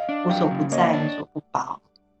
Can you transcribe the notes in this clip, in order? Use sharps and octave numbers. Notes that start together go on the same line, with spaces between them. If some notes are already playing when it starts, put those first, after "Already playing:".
Already playing: D#5 F5
D4
F#3 F5 G5
C#3
A#3 C#5 D#5
D4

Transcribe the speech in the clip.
无所不在、无所不包，